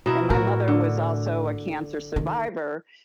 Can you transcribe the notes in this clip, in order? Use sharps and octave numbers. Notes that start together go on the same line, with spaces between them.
B2 E4 A#4
A2 E4 F#4 A#4
D3
D#3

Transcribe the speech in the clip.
And my mother was also a cancer survivor.